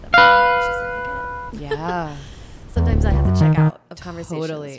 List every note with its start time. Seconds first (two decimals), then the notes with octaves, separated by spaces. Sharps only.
0.14 B4 F5
2.77 E2
2.91 D1
3.13 C#2
3.25 F#2
3.41 D#3
3.57 D#3